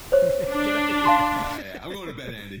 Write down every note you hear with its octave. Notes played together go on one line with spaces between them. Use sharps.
C5 C#5
D4
F5 A5 C6